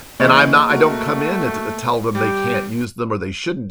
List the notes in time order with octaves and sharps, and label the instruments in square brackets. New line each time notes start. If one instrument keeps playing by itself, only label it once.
[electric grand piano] D2 E3 [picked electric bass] A#3 [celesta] G#4 D#5 C#6
[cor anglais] A3 [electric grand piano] F#4 A#4
[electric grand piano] G3 [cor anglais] G4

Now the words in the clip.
and I'm not. I don't come in to, to tell them they can't use them or they shouldn't